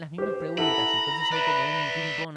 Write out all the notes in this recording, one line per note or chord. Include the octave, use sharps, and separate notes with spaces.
G4 C5
E4 A4 F#5 A#5 B5
B4 D5 E5